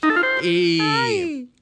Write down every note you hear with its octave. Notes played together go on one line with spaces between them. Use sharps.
D#4
A4
F4
C5